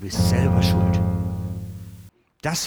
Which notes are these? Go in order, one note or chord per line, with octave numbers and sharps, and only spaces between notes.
G#1 F2